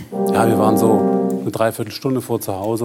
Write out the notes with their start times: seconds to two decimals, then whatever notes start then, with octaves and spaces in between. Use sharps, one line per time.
0.12 C3 F#3 G3 A#3 C4 G4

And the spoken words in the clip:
ja, wir waren so eine Dreiviertelstunde vor zu Hause.